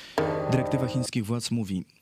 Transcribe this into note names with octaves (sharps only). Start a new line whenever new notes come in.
G#1 F2 D#3 D4 G4 D#5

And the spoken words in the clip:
Dyrektywa chińskich władz mówi: